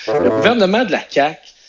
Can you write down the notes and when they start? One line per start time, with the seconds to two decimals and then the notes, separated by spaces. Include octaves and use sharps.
0.07 A2
0.13 D3
0.18 F2
0.23 G2
0.29 A2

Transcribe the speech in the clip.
Le gouvernement de la CAQ